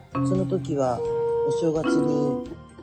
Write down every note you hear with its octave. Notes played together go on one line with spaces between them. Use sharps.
C3 C#4
A#4
B3 C#4 E4 F4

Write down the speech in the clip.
その時はお正月に